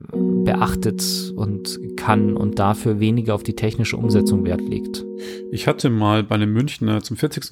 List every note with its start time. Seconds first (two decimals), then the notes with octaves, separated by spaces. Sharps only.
0.13 F#3 B3 F#4 A#4
2.08 G#3 B3 F4 A#4
4.03 G#3 B3 F#4 A#4